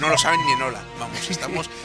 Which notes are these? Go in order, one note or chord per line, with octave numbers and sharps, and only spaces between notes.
C#6
E5
B5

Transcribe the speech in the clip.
No lo saben ni en hola. Vamos, estamos